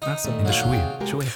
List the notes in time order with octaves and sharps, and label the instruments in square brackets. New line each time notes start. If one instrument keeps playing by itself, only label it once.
[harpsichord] D#4
[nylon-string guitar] A#2 D#3 A3
[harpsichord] F#3 F4
[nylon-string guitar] C3 G#4 G5
G#3 G4 A#4